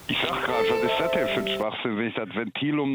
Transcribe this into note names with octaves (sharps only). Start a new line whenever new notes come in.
C3
A4 C5
E5
G3